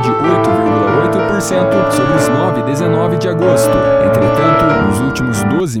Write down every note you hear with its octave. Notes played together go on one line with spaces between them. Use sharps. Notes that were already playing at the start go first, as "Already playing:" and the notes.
Already playing: A2 E3 A3 G4 A4
A2 E3 A3 G4
F4
D4
A2 E3 A3 A#4
A#4
A2 E3 A3 C#4
D4
D4
C#4
A#2 A3 D4
A#2 A3
A#2 A3 C#4
D4
C#4
A#2 A3
D4
E4
A#4
E2 D3 G3 A#3 A#4
D3 G3 A#3